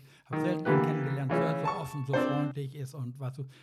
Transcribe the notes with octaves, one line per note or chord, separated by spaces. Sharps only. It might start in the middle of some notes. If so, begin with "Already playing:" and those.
D#3
D3 E3 A#3 G4 B4
C#3 E3 C#4
A5 C#6
C4 D4 C5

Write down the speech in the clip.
habe selten einen kennengelernt, so, so offen, so freundlich ist und was so